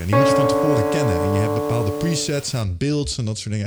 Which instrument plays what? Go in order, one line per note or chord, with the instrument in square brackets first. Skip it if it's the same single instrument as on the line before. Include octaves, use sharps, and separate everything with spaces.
[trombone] D3 [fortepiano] C#4